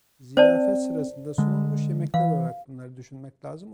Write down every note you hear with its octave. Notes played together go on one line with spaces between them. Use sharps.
C4 C5 D5 A5
D3 G#3
E3 F5